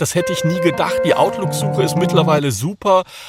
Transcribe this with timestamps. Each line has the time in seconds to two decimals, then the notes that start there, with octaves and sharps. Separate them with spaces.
0.20 C5
0.37 C5
0.55 C5
0.73 A#3
0.91 C5
1.08 A#3
1.26 A#3
1.44 D3
1.61 D3
1.79 D3
1.96 F3
2.14 D3